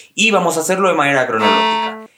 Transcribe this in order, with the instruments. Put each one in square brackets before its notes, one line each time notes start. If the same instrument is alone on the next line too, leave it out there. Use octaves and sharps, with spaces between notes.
[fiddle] A3 [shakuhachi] A#5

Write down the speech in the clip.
y vamos a hacerlo de manera cronológica.